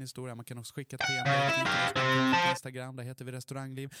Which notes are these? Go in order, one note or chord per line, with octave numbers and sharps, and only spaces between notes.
F#5 G5
C#3
E4
G4 F5
C3 C4
C5 A5